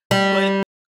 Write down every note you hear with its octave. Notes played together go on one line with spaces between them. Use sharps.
G3